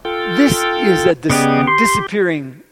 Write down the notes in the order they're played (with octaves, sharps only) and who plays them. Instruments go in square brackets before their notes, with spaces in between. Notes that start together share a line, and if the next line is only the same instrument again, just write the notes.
[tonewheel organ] F4 A4 G5
[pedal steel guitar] C#3 B3 G4 [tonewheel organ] G#4 D5 D#5
[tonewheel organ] G4 [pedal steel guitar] C6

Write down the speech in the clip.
this is a dis- disappearing